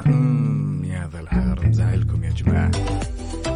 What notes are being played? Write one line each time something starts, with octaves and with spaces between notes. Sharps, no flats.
D3 B3
A#1 F#3
D#1 A2
F2 C3 G3 A3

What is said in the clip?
امم يا ذا الحار مزعلكم يا جماعة.